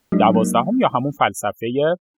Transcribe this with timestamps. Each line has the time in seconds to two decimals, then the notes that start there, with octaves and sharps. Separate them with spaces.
0.12 F#3 G#3 D4 D#4
0.35 A#3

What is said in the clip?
دوازدهم یا همون فلسفه